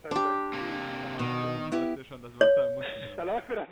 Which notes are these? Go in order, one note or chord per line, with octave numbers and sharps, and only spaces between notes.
D4 G4 C5
C3 A#3
B2 D#3
B3 E4 G4
C#5